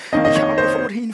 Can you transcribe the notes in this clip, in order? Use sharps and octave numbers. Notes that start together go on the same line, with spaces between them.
F2 D#3 A#3 D#5
D#5
C#5
C5